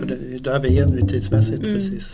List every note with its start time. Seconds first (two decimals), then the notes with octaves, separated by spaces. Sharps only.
0.69 F2
0.77 G2
0.87 F2
1.02 G2
1.33 A2